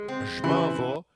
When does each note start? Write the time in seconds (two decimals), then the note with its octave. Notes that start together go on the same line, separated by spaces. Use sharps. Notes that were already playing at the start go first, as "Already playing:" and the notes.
Already playing: G#3
0.09 C4
0.44 E3 E4